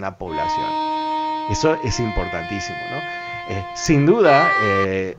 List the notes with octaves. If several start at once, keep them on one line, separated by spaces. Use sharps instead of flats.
D#4
F4
G4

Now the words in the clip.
la población. Eso es importantísimo, ¿no? Eh, sin duda, eh,